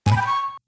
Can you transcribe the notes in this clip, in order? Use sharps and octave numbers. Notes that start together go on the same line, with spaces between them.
G#5
B5
G5
B5
C#6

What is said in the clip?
Ouais.